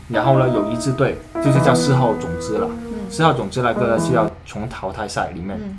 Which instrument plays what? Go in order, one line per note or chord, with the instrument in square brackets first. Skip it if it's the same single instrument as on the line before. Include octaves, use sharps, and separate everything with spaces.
[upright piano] D#4
E4
D#4
E4
D#4
E4
D#4
E3
B3
A#3
G#3
E3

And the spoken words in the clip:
然后呢有一支队就是叫四号种子了，嗯。四号种子那个呢是要从淘汰赛里面嗯。